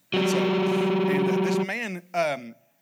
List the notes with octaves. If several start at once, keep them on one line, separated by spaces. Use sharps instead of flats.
F#3 G3